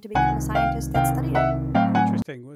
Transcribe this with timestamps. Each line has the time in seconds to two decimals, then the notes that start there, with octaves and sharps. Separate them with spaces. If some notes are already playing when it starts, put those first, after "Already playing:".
0.15 C2 C3 D#3 F#5 G#5
0.55 F5 G5
0.94 C2 C3 D#3 F5 G5
1.35 E5 F#5
1.75 A2 F#3 A3 C4 F5 G5
1.95 F#5 G#5